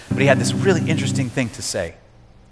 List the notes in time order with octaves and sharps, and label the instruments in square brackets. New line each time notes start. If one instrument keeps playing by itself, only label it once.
[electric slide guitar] G#2 C3 F#3 G3 C4 D4